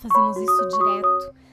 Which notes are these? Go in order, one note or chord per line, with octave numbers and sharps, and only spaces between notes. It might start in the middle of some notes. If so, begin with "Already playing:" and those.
C#6
C#5 B5
F#4
D#6
C#5
C#6
F#4 D#6
C#5 D#6